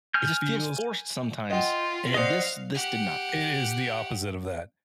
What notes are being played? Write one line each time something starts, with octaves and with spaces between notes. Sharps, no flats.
G#5 F6 G6
F4 D#5 F#5 G5
C5 D5 D#5 F5 F#5 D#6
G4 F#5